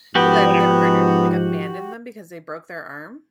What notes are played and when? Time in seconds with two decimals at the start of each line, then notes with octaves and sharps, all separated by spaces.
0.15 G#2 F3 B3 F#4 G4 G5